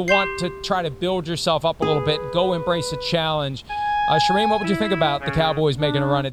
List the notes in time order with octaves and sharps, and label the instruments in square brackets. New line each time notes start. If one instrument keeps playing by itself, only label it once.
[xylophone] G4 C6 G6 C7
[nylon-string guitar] G#4 [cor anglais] B4
[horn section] G#5
E4
C#3
[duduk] D4